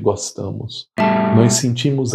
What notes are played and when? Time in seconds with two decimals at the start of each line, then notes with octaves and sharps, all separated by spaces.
0.98 A2 G3 A3 E5 A5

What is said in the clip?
gostamos. Nós sentimos